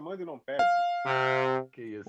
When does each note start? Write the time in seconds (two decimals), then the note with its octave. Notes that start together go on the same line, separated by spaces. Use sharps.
0.59 F5
1.06 C3